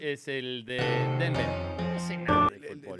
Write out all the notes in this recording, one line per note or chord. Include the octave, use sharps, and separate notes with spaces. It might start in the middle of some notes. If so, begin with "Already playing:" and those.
C3 D#3 A4 F#5
F2 C#4 D#4
F3 C4
F2 A2 D4 D5